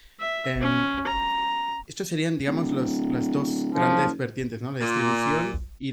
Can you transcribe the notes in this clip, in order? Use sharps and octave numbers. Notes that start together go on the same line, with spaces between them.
E5
C#4
A#5
D1
F#1 F3
A#2